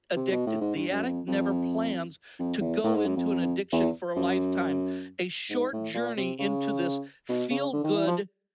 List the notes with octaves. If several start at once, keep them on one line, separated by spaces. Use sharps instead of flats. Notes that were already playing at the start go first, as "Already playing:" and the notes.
C3
B2
A2
G#2
G2
F#2
F2
F2
F2
E2
A2
G#2
F#2
F2
E2
F#2
G#2
A2
A#2
C3
C#3
B2
C#3
D3
D#3
E3
F3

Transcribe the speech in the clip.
addicted. The addict never plans to go into an addiction for a lifetime. A short journey into this feel good,